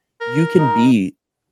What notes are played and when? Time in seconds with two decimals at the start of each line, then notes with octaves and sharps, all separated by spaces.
0.21 A#4
0.59 D#4